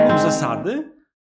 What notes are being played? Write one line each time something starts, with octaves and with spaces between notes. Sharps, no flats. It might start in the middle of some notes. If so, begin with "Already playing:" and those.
Already playing: D#3 G#3
C4